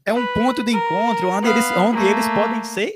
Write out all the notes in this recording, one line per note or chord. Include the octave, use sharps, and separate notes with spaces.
B4
A#4
B3 F5
A3 A#3